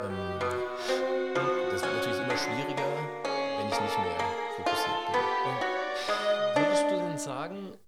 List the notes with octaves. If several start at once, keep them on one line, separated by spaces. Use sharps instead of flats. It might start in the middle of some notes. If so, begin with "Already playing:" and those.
Already playing: B2
G4
B2 F#4
C4
F3
C#4
D3
A#3
C#4 G#4
A#3 A4
A#3 G#4
F4 A4
B3 G4
C#5
F#4
D5
G#3 D#5
D4